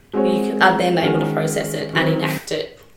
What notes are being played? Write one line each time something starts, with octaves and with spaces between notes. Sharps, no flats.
G#3 C4 F#4 C#5
D#3 G#3 C#4 F#4 A#4
D#3 F#3 C4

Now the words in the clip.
you can, are then able to process it and enact it.